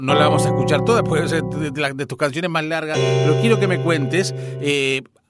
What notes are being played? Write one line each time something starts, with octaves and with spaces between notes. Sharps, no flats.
A#1 D#3 F#3 C4 F#4 B5
F#2 C3 C4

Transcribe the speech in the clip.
No la vamos a escuchar toda, puede ser de, tus canciones más largas, pero quiero que me cuentes. Eh,